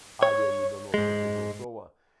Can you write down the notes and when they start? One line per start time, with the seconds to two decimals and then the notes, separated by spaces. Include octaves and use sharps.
0.23 C#5
0.94 G#2 G#3